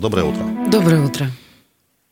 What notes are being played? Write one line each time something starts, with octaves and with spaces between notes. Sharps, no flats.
F#3 A3 E4
G3 B3 E4